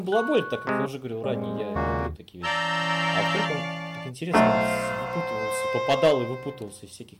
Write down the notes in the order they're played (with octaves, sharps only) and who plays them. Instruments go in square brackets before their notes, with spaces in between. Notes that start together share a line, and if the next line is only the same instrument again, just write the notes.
[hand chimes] C#6 F#6
[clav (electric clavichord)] C3 G#3
[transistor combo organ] A#2 G3 C4 [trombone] G#3 [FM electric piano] D5
[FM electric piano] D#2 [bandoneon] A#2 A#3 F#4 [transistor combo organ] C#3
[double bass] E3 C#4 [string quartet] D5 F5 A5 [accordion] A#5 E6 G6
[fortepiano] B1 A3 [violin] C5 F5
[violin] C5